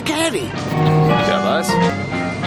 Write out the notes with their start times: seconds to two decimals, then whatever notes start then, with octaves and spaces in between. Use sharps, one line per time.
0.71 D#3 F#4
1.09 G3 F#4 D5 G#5
1.69 F3 A#4 A#5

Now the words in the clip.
Caddy? Der was?